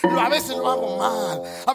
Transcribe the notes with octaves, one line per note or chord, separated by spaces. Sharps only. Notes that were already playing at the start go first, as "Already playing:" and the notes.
E4
F2